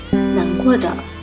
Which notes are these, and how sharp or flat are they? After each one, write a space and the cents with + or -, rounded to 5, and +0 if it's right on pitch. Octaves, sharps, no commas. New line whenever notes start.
G3 +0 C4 -15